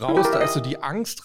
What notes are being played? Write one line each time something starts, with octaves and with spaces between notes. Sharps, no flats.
E4
G4
A#4
E5
D#5